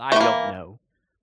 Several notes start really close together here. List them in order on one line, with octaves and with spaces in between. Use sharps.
A3 E3 A#3